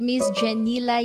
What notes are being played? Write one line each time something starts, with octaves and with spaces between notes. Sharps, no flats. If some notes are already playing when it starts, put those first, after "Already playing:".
B4 C#5 D#5
C5 D5